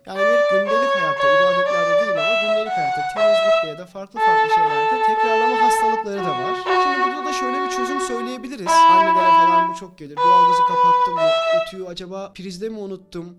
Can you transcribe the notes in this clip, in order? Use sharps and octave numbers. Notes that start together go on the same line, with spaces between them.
D5
C#5
C#5
D5
E5
F#5
E5
A4
A4
A4
F#4
F#4
F#4
E4
E4
B4
B4
E5